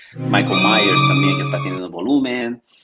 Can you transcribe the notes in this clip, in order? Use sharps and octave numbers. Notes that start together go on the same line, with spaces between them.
B2 D#3 C4
F#3 D#4 D6 D#6
C#3
C#6